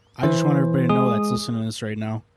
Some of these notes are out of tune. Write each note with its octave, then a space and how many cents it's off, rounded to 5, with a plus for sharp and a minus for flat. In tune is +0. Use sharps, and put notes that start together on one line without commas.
E3 +0 E4 +0 C5 +15
G#3 +0 G#4 +0 D#6 -10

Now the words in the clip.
I, I just want everybody to know that's listening to this right now.